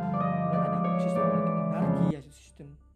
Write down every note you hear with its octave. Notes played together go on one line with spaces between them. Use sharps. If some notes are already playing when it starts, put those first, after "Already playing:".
Already playing: G2 D3 F3 F5
D5
D#5
G#2 F3 D5
C#5
G#2 E3 D5
F2 C#3 F3